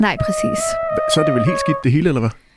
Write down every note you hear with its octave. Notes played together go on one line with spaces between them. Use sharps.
D#5
E5
D#5
D#5
C#5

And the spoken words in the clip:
Nej, præcis. Så er det vel helt skidt det hele, eller hvad?